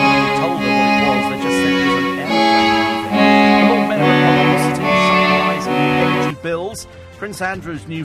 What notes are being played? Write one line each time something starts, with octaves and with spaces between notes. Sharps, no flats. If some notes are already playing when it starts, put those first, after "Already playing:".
Already playing: C#3 G#3 C#4 G#4
G#3 C#4 G#4
F#3 C#4 F#4 B4
A3 E4 G#4 C#5
G#3 C#4 F#4
D3 F#3 B3
F#3 A3 D4
D3 F#3 B3